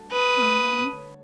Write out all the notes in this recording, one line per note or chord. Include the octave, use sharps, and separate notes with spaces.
B4 D#6